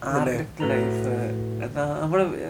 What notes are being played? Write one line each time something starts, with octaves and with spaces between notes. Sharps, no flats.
A2 F#4 A4 B4 A#5